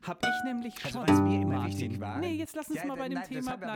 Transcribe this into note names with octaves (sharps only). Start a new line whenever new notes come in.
F#5
G2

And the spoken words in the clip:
Hab ich nämlich schon. Also was mir immer Martin. wichtig war. Nee, jetzt lass uns Ja, mal bei dem nein, Thema Das haben wir bleiben.